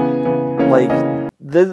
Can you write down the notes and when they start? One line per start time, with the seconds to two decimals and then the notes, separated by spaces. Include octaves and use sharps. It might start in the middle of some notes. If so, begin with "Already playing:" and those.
Already playing: C#3 E3 B3 G#5
0.25 C#3 E3 B3
0.57 C#3 E3 A#3 C#4
0.90 C#3 E3 A#3 C#4 D#5